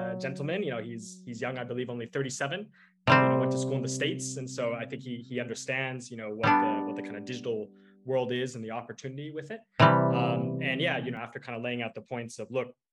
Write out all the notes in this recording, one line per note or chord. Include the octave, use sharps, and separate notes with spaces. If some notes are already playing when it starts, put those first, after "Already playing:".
Already playing: F#3
C3 G3 C4
G3 B3 D4
C3 E3 G3